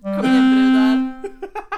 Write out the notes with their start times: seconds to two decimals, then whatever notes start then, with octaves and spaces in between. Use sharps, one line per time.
0.04 G3
0.22 C4